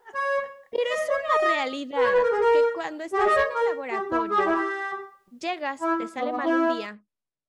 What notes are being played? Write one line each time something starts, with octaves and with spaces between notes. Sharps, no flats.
C#5
D#5
C#5
D#5
B4
C#5
B4
A#4
G#4
A#4
G4
G#4
D#5
C#5
A#4
G4
E4
G#4
G4
E4
G4
E4
B3
B3
E4